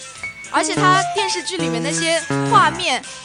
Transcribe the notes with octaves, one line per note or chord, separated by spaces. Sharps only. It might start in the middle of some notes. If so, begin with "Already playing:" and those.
C#7
D#4
D3
F5
A5
E3
G#6
C#3
C2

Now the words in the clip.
而且他电视剧里面那些画面，